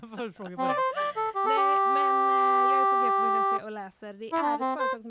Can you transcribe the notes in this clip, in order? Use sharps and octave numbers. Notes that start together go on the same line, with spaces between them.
C4
D5
C5
D5
A4
G4
A4
G4
E4
D4
C4
C5